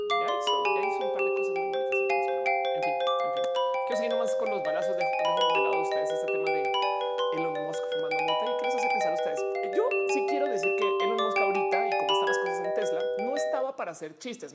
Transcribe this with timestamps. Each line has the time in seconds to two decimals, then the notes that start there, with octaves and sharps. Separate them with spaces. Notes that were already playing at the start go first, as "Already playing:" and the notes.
Already playing: G#4
0.10 F5 D6
0.28 D5 C6
0.47 G#4 B5
0.65 G4 G#5
0.83 G5
1.01 C5
1.19 G4
1.37 G4
1.56 G5
1.73 C5
1.92 G4
2.10 F5 G#5
2.28 C5
2.46 F5 G5
2.65 C5
2.83 F5 G#5
3.00 C5
3.07 D6
3.20 F5
3.37 C5
3.55 C5 B5
3.74 G5
3.92 D#5
4.11 C5
4.28 C5
4.46 G5
4.65 D#5
4.82 C5
5.01 G5
5.13 G#5
5.19 D#5
5.25 B5
5.37 B4 B5
5.50 G#5
5.55 G4
5.73 G5
5.92 D#5
6.10 B4
6.28 G4
6.47 B4 G5
6.65 G5
6.74 B5
6.82 D5 G#5
7.01 B4
7.18 B4 C6
7.38 G5
7.55 D5
7.74 B4
7.92 B4
8.11 G5
8.19 G#5
8.28 D#5 B5
8.47 B4
8.64 B4 G5
8.78 G5 G#5
8.90 G5
9.01 D#5
9.19 B4
9.37 G4
9.55 F5
9.73 D5
9.91 G4
10.09 G4 G#5
10.28 F5
10.46 D5
10.63 G4
10.82 G4 C6
11.00 F5 C6
11.19 D5 D6
11.36 G4 G5
11.55 G4 G#5
11.72 F5 G5
11.92 D5 G#5
12.09 G4 B5
12.27 B4 G#6
12.46 G5
12.64 D#5
12.82 B4
13.00 B4
13.19 G5
13.37 D#5